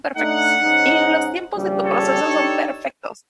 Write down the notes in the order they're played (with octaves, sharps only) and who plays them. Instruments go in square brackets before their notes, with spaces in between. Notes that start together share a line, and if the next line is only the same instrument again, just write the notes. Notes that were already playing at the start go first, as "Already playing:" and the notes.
[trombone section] A3 D4 D#4 [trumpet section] F#5
[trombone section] G#2 C#4 D#4
A#1 C#3 G3
[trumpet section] A4 C#5
[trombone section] D4 D#4 G4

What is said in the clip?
perfectos. Y los tiempos de tu proceso son perfectos.